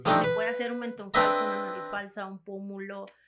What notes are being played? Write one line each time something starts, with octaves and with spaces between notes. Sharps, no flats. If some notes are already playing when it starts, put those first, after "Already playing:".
F3 G3 A3 C4 D4 D#4
B4
C4 D4 B4 D#5 E5 A#5